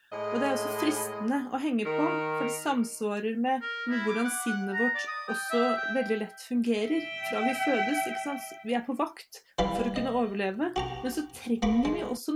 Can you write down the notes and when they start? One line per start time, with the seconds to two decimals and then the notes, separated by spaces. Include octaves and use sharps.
0.12 A2 G#3 D#5
1.86 D#3 A#4
3.61 A#4
3.90 E4
4.08 D6
4.25 F#5
4.47 F#5
4.73 A#5
4.95 D5
5.08 D#6
5.28 G5
5.50 E5
5.77 G5
6.79 E5 G5
9.59 E3 G3 D5 F5 B5
9.96 D#5
10.76 F#4 G4 A#5
11.62 A#3 B5 C#6 D6
11.85 G#3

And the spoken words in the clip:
Og det er også fristende å henge på, for det samsvarer med, med, hvordan sinnet vårt også veldig lett fungerer fra vi fødes. Ikke sant? Vi er på vakt for å kunne overleve, men så trenger vi også